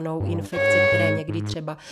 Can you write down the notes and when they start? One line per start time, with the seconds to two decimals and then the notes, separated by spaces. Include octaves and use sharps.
0.20 G2
0.56 G2 C#5
0.65 G#2
0.73 G2
0.92 G#2
1.28 G#2